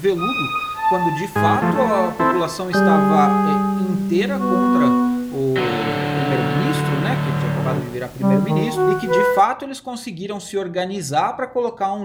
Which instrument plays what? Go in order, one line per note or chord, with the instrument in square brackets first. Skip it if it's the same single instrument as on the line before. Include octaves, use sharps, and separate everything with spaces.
[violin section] D#6
A5
[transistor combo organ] G#2 G#4
F3 A3
A3
C4 E4 A4
[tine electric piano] G3 G6 [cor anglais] G#4
[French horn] B3 [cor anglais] F#4
[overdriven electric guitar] D3 F#3
[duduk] G3
D#3
F#4
B4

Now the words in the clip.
Veludo, quando de fato a população estava é, inteira contra o, o primeiro-ministro, né, que tinha acabado de virar primeiro-ministro, e que de fato eles conseguiram se organizar para colocar um